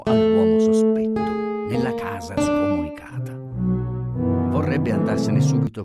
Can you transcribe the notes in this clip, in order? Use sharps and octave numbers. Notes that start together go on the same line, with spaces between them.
A3
G#4
A#3
D4
C3
B1 F#3
F#2 D#3 E3 B3
C3 E3 F#3 G#3 A3 C4
B2 D3 A#3 C4